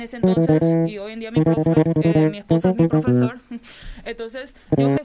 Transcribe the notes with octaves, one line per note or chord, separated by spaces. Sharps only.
F#3
E3
D#3
E3
D#3
E3
D#3
E3
D#3
E3
D#3
E3
D#3
E3
F#3
E3
D#3
B2
D#3
C#3